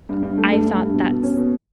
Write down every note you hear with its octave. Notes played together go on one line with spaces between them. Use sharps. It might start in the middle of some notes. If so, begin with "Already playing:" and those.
G2
G2
A3
G2 A4
G2
G2
B2
B2
C#4
B2